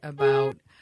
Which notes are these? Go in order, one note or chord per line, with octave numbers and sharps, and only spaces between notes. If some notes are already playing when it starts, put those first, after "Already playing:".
G#4